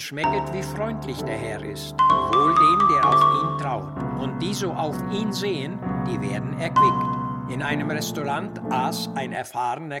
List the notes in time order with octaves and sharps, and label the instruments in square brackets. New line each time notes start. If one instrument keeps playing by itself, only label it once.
[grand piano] D2 D3 G3 C4 E4 [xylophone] A#5
[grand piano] D2 D3 G3 C4 E4
[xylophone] C6
[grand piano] D2 D3 G3 C4 E4 [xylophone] C#6
[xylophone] D6
D#6
D6
[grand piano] D2 D3 G3 C4 E4 [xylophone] C#6
[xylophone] D6
C#6
[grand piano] C#2 B2 F#3
C#2 B2 F#3
C#2 B2 F#3
[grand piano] C#2 B2 F#3 [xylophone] C6
[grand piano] A#2 F3 A3 D4
A#2 F3 A3 D4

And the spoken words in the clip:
schmecket, wie freundlich der Herr ist. Wohl dem, der auf ihn traut. Und die so auf ihn sehen, die werden erquickt. In einem Restaurant aß ein erfahrener